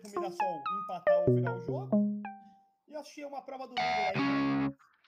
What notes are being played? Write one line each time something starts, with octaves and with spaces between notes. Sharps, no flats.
F4
G#5
D#6
D5
B2
A#4
C3
G#3
G5
E5 F#5
C#2 C#4